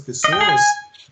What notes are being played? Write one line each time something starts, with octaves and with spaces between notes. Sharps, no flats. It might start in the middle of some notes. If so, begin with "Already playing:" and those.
D#5
G5
G#4
G#5